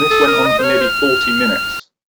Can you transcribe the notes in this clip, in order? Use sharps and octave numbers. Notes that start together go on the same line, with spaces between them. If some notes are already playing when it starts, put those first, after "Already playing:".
Already playing: D#6
A4
A#4
D#5
C5
C#5 F6
C5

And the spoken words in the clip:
this went on for nearly 40 minutes.